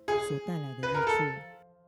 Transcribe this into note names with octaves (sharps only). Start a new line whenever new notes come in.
G#4
B4
A#4
A4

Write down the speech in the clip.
所带来的益处。